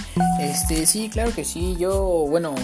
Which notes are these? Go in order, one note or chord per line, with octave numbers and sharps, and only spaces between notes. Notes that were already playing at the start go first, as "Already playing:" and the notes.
F3 F#5